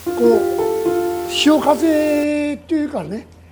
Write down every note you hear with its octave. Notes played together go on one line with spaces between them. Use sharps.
F4
F4
G4
A4
F4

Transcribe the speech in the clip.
こう潮風っていうかね